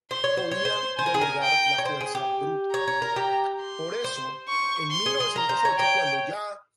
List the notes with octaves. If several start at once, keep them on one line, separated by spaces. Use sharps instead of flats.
C5 C6
C#5
C5
C#5 C6
C5
C5 G#5
A#4
G#4
A#4
G5
C#5
C5
G#4
G4
C#5 A#5
C#5
A#4
G4
C6
C5
C#6
C6
G#4
G#4
A#4 A#5
C5
C#5
C#5 G5